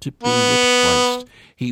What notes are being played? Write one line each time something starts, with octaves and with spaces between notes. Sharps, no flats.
B3